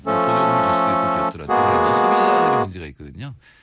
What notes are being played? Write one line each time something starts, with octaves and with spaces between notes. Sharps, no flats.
F3 A3 C#4 A4
G#3 A#3 B3 F#4 G#4